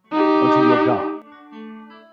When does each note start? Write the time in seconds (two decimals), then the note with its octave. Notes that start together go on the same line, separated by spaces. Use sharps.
0.12 D#4 G4